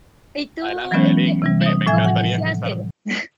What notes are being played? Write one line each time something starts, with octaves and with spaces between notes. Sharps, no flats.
E3 F#3 G#3 B3 C#4
C3 E3 G3
D#6
A2 F3 E5 G#5 G#6
F#5